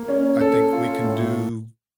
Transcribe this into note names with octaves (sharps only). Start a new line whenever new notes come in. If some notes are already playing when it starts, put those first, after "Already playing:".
Already playing: A#3
C#4
A4
F4
A2